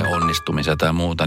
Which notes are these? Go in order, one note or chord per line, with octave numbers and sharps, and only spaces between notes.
G#6
D#6
D6